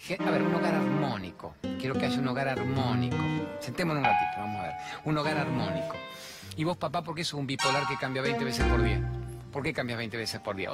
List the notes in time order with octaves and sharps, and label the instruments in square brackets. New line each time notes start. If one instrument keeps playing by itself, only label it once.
[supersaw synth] F3 G3 D#4
[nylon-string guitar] C4
B3
G#4
B2
D#3
D4
[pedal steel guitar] F#5 G#5
[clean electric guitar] G2 E3 G#5 [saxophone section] C3 D#3 [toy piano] A#5
[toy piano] E5
[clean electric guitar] C5
[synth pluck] G5 A#5 C#6 E6 F6
A#3
B1 F4 G5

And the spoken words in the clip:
A ver, un hogar armónico. Quiero que haya un hogar armónico. Sentémonos un ratito, vamos a ver. Un hogar armónico. Y vos, papá, ¿por qué sos un bipolar que cambia 20 veces por día? ¿Por qué cambias 20 veces por día?